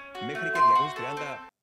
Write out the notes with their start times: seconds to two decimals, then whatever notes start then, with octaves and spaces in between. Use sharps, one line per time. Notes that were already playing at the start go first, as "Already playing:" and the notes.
Already playing: C#4
0.15 F#4
0.35 A3
0.55 C4 C6
0.75 F#4
0.96 A4
1.17 C4